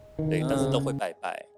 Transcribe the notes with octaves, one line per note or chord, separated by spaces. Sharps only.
D#3
D3
C#3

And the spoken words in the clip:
对，但是都会拜拜。